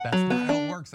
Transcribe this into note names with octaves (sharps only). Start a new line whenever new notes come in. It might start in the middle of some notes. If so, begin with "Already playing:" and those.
Already playing: F#5
F#3
B3
D4